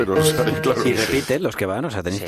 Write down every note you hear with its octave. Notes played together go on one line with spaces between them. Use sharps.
D#3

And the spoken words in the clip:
pero los hay, claro. Y repiten los que van, o sea, tenéis Sí.